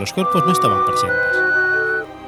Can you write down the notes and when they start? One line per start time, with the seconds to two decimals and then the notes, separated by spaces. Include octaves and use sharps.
0.20 B4 D6
0.42 F#4
0.64 B4
0.86 B4
1.07 C5 F#6
1.29 F#4
1.51 F#4
1.72 A4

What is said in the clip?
los cuerpos no estaban presentes.